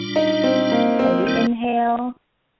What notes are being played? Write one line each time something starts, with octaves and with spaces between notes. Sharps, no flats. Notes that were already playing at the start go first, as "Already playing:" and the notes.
Already playing: A#2 G3 D4 F4
D#4
C4
A#3
C4
D#3 G3 D4 F4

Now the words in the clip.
As you inhale,